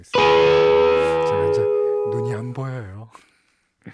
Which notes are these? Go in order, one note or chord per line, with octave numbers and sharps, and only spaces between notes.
G#4 B4